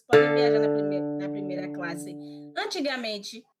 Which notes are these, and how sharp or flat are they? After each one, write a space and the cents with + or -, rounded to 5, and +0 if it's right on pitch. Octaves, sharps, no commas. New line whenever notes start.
D3 +0 A4 +0 F5 +0